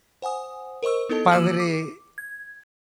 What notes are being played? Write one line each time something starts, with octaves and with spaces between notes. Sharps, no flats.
C5 F#5 G#5 D#6
A#4 C5 D#5 C#6 E6
B3 D#4 E4 A4 D#5 A5
E3 A#3 F#4 E6 D#7 F#7
D6
G#6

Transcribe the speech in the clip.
Padre,